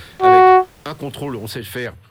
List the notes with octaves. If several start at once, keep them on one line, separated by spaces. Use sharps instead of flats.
F#4